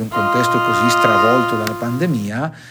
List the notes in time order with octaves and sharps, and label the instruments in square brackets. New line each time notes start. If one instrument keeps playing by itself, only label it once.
[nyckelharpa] F4 D#5